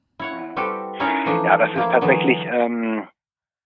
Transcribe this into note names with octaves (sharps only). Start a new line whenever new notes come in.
E4 C#5 F#5
G3 C4 F#4 G4 A4 B4
C#4 D#4 E4 F#4 A#4 C#5
E3 F3 A3 D4 D#4
F3 A#3 E4
D3 E3 F#3 G#3 B3